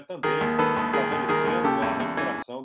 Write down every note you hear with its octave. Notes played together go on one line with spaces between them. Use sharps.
D#3 G#4 A#4
D#2
D#3 A4 B4
D#2
D#3 G#4 A#4
D#2
D#3 G#4 A#4
D#2
C#3 G4 A4
E2
E2
E3